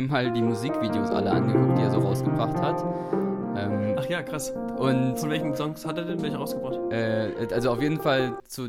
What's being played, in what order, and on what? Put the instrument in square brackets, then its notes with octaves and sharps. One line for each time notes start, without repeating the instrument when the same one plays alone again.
[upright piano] F4
A#4
G4
D#4
A#3
G3
C3
C3
F3
D#3
C3
D#3
F3
F3
G3
A#3
C4
C4
A#3
C4
A#3
A#3
C4
D#4
D#4
G3
A#3
C4
C4
F4
C4
F4
A#4
G4
G4
G4
G4